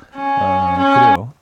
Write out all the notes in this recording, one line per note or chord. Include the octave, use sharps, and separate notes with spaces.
C#4
C#4